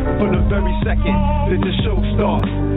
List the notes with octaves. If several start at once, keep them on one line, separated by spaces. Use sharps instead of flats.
G#3
G3
G#3
G#3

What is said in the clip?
From the very second that the show starts,